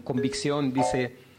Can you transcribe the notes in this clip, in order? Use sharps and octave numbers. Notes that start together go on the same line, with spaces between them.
G#4
C5 D5 D#5 F#5 A5